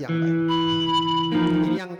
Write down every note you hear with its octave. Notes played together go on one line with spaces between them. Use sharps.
E3
B5
F3 A#3 D#4